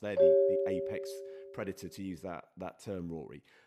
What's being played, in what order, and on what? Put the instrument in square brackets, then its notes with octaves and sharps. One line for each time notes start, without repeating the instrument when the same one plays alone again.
[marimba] G4 C#5